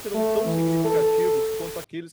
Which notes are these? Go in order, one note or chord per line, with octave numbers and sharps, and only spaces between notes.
A3
E3
A4